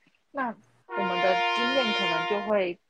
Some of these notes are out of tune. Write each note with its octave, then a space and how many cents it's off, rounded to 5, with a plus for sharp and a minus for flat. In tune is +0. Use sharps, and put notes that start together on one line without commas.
F4 +10 A#4 +0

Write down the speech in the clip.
那我们的经验可能就会。